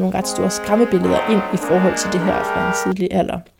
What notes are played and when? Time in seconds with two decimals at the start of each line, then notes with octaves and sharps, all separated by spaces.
0.19 G#3 C4
1.02 A#2 F#3 A3 C4 D4 D#4
1.59 G#3 A#3 D4
2.21 G3 A3 G4 G#4 A#4